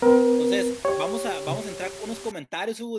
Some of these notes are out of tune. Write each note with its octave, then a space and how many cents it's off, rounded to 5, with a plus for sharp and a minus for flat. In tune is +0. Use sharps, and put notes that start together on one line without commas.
C4 -45 A#4 +30
G4 +0 C#5 +0